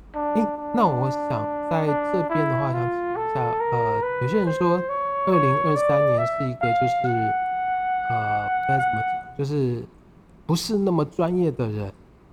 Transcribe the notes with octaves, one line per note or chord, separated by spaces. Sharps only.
D4
D4
D4
E4
F4
A4
A#4
B4
C5
C#5
C#5
D5
E5
F5
F#5
F#5